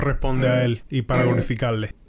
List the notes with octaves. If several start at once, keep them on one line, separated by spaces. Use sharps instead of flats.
D#2 D#3 G#3 C4
F2 C#3 E3 G3 C4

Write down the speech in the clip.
responde a Él y para glorificarle.